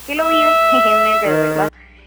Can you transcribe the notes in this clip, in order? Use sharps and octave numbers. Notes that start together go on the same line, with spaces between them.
E5
D#3